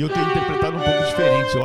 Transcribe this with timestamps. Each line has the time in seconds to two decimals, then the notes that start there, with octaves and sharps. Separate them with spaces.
0.11 F#4 G4
0.78 D4 F#5
1.17 C5